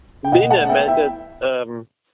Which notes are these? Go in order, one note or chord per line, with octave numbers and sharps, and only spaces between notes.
G5
B2 D#5 F#5
A3 F#5 A5
B3 E5 G5
E4 E5 G5